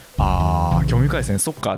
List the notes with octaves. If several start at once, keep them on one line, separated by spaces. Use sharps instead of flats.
F1 C#2
D#2
A#1 C#3 E3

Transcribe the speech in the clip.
ああ、興味深いですね。そっか。